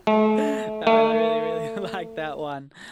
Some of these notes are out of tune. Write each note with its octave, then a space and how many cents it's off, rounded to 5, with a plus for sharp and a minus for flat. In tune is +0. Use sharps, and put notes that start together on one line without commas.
A3 -35
A3 +35